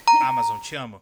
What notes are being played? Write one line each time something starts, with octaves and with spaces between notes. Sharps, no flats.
A#5